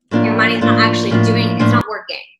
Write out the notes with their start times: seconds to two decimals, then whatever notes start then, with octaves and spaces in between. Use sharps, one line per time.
0.11 A2 F3 A#3 D4 F4
0.61 A2 F3 A#3 D4 F4
1.10 A2 F3 A#3 D4 F4
1.60 A2 F3 A#3 D4 F4